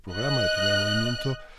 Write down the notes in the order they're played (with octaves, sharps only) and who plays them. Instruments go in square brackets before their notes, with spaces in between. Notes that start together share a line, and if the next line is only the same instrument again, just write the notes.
[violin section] D#5 F#6